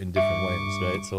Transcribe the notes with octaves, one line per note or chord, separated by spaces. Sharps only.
G2 E5 C#6 D6